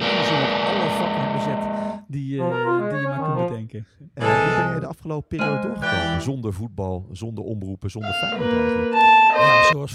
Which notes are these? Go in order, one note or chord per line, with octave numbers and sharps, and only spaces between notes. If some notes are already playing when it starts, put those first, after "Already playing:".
G#3 A#3 A#4 B4 D5
F3
A#4
F4
G#3
C#5
C#4
D#3
F3
C2 E3 G#3 A4 G#5
G#3 C5 G#5 F6 D#7
E3 G4 D5 G5 F#6
F5
A#3 B4
A5
C5 D#5